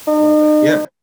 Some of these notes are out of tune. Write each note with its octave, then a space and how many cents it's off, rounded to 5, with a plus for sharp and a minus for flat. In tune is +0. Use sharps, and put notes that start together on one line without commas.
D#4 -40